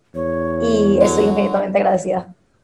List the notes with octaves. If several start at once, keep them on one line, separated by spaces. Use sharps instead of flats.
E2 C#5
D3 F#3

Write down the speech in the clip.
y estoy infinitamente agradecida.